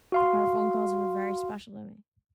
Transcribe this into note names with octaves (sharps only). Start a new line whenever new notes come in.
F#4 F5 C6